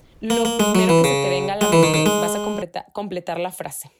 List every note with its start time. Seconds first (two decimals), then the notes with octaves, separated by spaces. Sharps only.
0.30 A#3
0.45 A#3
0.60 G#3
0.75 F#3
0.89 E3
1.04 C#3
1.61 G#3
1.72 E3
1.83 D#3
1.94 D#3
2.06 G#3